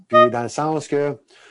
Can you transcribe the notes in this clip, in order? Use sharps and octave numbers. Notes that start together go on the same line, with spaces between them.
D#5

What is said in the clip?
Puis dans le sens que